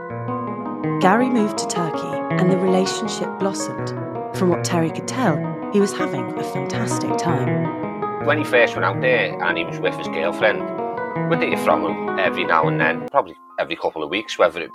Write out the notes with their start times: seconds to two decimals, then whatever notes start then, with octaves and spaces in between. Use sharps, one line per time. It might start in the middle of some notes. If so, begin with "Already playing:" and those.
Already playing: B4
0.10 A#2
0.28 B3
0.47 G#3
0.66 D#4
0.84 D#3
1.03 C#4
1.21 G#3
1.39 E4
1.57 A#3
1.76 G#4
1.94 C#4
2.13 C#5
2.30 E3
2.49 C#4
2.67 A#3
2.86 F#4
3.05 G#3
3.23 A#4
3.41 D#4
3.60 C#5
3.78 B2
3.97 E4
4.15 A#3
4.34 B2
4.52 A#2
4.71 B3
4.90 F#3
5.08 A#2
5.26 E3
5.44 D#4
5.62 B3
5.81 F#4
6.00 F#3
6.18 D#4
6.37 A#3
6.55 F#3
6.74 B2
6.91 D#4
7.10 A#3
7.29 B2
7.47 E3
7.65 D#4
7.83 G#3
8.02 G#4
8.21 A#2
8.39 D#4
8.57 A#3
8.76 A#2
8.94 D#3
9.13 A#3
9.31 F#3
9.50 E4
9.68 D#3
9.86 C#4
10.05 G#3
10.24 E4
10.41 F#3
10.60 E4
10.78 A#3
10.97 B4
11.16 E3
11.34 B3
11.52 G#3
11.71 D#4
11.89 G#3
12.08 F#4
12.26 B3
12.45 B4
12.63 D#3
12.81 B3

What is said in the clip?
Gary moved to Turkey and the relationship blossomed. From what Terry could tell, he was having a fantastic time. When he first went out there and he was with his girlfriend, we'd hear from him every now and then, probably every couple of weeks, whether it